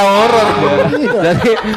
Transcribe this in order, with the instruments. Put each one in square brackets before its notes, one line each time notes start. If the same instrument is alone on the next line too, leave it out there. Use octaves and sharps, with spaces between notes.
[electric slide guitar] G2 G#4 D5 G#5 A#5